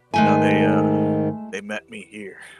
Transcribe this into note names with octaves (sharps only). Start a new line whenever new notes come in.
G#2 D#3 G#3 A3 G#5